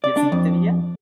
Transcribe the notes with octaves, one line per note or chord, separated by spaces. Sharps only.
D5
D4
F2